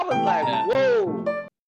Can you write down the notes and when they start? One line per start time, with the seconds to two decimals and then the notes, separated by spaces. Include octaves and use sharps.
0.11 C3 E3 A3 G5
0.27 A5
0.42 C3 G3 A#5
0.53 A5
0.73 C3 G3
1.05 C3 F3 A3
1.26 D5